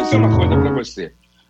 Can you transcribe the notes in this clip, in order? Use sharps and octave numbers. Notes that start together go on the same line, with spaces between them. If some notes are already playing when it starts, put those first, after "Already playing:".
Already playing: D#4 F#4
A2
F1
C#3